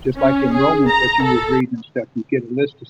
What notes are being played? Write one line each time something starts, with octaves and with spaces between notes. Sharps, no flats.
C#4
G#4
A#5
A4